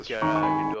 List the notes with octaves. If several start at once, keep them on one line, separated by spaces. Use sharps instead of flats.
D#3 A#5 C#6
C#6
G#5 B5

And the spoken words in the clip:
qu'elle doit